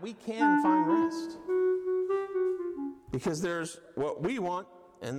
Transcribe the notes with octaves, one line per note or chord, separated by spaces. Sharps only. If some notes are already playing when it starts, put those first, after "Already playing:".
D4
D#4
E4
F#4
F#4
G4
F#4
F4
C#4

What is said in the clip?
we can find rest. Because there's what we want, and